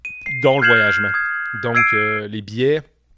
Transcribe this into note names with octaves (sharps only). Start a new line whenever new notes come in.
D#7
C7
F6 G6 G#6 C7 E7 F#7
D#6 G#6
E6 G#6 C7 D7 D#7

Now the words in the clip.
dont le voyagement. Donc, euh, les billets